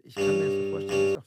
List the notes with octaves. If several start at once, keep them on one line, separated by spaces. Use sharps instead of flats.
G2 G3 C#4
G2 G3 C#4